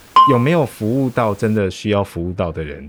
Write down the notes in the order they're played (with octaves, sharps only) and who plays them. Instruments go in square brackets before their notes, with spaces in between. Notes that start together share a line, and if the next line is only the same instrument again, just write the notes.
[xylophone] C6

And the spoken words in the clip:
有没有服务到真的需要服务到的人？